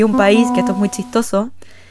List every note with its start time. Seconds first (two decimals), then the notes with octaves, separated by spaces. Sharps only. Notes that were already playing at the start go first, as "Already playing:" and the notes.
0.13 C4
0.34 B3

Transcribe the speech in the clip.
a un país, que esto es muy chistoso,